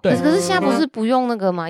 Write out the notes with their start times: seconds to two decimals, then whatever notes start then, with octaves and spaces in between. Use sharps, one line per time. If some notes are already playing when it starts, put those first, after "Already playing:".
0.08 G2 F3
0.26 G2
0.42 G2
0.59 F3 G3
0.68 A#3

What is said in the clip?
对，可是可是现在不是不用那个吗？